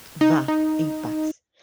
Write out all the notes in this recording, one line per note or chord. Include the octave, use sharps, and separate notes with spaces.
D#4
D#4